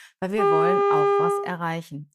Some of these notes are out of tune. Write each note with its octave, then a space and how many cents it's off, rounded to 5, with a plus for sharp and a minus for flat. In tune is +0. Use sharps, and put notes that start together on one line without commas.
G4 +45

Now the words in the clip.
weil wir wollen auch was erreichen.